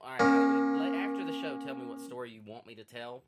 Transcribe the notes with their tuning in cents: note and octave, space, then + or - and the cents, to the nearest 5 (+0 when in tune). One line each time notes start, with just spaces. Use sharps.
A#3 +30 C#4 -15 A#4 +10